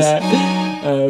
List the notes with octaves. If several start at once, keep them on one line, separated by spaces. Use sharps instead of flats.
F#3 D4 D#4 G#5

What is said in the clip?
that. Uh,